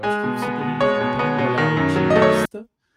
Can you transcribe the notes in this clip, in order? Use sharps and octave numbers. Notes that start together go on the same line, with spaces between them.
G#3 G#5
B2
B3
B2
G#3 C#5
B2
B3
B2
D#3
F#2
F#3
D#5
A3
C#5